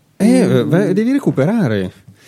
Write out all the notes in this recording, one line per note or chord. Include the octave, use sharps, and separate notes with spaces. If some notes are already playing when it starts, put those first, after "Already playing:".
F#3
D3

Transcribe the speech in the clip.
Eh, vai- devi recuperare.